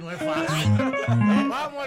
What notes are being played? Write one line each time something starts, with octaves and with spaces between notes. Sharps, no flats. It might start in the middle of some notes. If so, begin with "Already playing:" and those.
D#4
E4
D#3
G#2
C4
C#5
A#2
G#3
C#4